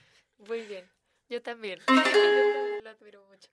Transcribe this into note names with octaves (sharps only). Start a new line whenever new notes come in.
C4
D#4
D4
G#4